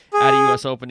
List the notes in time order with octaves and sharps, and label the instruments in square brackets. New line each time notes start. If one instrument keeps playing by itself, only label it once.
[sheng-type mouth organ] G#4